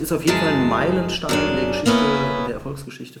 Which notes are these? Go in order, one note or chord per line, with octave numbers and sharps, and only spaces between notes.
F#2 E3 G#3 A5
F#2 C#3 D4
A#3 B3 C#4 E4